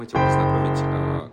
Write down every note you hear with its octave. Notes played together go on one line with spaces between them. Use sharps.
F#1 C5 G5 B5